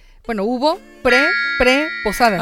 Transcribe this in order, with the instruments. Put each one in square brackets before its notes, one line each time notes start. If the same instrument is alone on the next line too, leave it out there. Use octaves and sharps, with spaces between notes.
[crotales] F6 G#6 A#6 B6 C#7 D7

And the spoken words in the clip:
bueno, hubo pre, pre posadas.